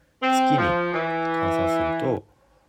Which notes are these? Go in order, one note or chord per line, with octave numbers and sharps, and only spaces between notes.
C4
F3
E3